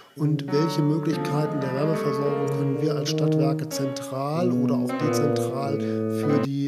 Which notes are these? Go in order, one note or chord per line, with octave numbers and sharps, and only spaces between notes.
C#3
D3 F#3
F3
F3
G#3
G3
G#3
A3
A#3
C#3
D3
D#3
C#4
B2
C4
A#2 B3
A2
B3
C4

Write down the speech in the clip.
und welche Möglichkeiten der Wärmeversorgung können wir als Stadtwerke zentral oder auch dezentral für die